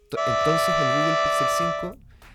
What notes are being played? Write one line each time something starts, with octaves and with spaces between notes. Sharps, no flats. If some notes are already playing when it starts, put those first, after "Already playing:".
D5 E5